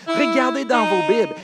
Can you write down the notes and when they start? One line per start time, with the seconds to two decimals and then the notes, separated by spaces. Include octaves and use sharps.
0.08 E4
0.73 D#4